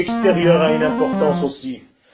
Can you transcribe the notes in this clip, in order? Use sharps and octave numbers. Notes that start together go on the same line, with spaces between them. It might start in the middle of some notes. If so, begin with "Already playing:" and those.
A#3
A3
F3
E3
F3
A#3
C4
A#3
C4
G3
F3